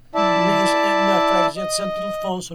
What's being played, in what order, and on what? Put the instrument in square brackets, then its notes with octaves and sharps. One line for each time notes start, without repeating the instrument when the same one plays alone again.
[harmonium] E4 D5 E5 A5
D#5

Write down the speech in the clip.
na, na freguesia de Santo Ildefonso,